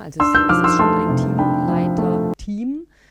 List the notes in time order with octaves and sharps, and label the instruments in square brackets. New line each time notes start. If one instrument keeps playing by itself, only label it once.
[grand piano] D4 C6 E6
E6 G6
F3 D6 F6
C6 E6
A3 A5 C6
C3
D4 G5 B5
F3
A3